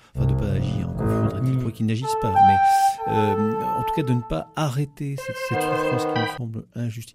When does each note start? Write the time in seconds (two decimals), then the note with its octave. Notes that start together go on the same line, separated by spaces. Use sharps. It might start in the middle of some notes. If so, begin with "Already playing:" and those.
0.16 C2
0.50 F1
0.96 A1
2.03 A4
2.36 G5
3.00 A4
5.18 C5
5.52 D#3 B3
6.16 G5 B5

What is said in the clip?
Enfin, de pas agir. Encore faudrait-il Mm. pour qu'il n'agisse pas. Mais euh, en tout cas, de ne pas arrêter cette, cette souffrance qui nous semble injuste.